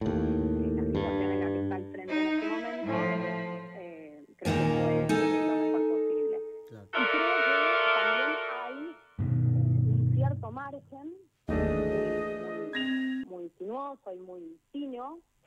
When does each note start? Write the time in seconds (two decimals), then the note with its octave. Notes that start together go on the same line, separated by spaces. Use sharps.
0.01 D#2 A2
0.95 G2
2.08 D#4
2.40 E4
2.84 A2 F3
3.21 F3
4.45 D#2 A#2 D#3 A#3 C#4
5.09 D#4 A4 G#5
6.94 F4 F#4 A4 A#4 D5 E5
9.19 G2 B2 D#3
11.48 G1 D#2 E3 A3 D4 G#4 D#5
12.73 C4 G#6 A#6 F7